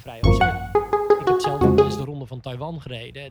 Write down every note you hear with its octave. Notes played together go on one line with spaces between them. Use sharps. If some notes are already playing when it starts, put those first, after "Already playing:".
G#1 F#2 F3 A#3 C#6
F#5
G#4
G#4
G#4
F#4
G#4
F2 C#3 F3 G#3 F#4
G#4